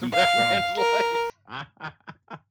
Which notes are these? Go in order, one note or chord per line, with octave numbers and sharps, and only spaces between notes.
F5
A#4